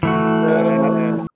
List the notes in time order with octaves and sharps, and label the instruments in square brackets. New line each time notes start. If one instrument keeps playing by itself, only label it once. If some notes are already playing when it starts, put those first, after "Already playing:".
[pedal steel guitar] E3 A3 F#4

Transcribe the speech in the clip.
É,